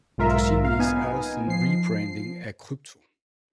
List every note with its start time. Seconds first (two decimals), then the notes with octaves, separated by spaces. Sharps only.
0.18 B1 G#2 F4 A#4 E5
0.65 F5
0.79 B3 D#4 G#5
1.47 F3 C7